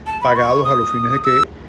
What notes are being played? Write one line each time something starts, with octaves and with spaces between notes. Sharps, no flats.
A5
B5
C#6
D#6
E6